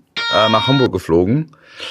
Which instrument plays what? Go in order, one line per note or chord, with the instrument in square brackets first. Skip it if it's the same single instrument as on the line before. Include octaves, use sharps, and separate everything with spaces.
[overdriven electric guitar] A#4